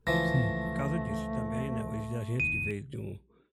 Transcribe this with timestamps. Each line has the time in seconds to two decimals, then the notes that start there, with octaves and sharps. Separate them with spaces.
0.07 C#2 E3 F3 A3 A#6
2.40 F1 D#2 D#7